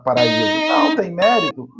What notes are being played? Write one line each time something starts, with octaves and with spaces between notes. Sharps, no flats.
D#4
C#5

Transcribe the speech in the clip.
o paraíso. Não, tem mérito,